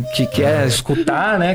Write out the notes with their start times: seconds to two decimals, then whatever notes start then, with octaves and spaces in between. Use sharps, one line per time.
0.03 D#5
0.16 D5
0.30 G2 C5
0.44 A2 A#4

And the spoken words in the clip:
que, que quer escutar, né?